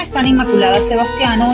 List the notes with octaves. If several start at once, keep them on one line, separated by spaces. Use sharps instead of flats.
A4
B3 A#4
B4 A#5